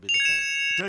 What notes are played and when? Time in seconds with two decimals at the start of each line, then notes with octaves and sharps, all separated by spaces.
0.09 F7
0.14 C#7
0.20 G#6
0.25 E7